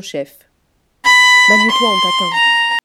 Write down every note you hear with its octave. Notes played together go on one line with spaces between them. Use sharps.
B5
C6
A#5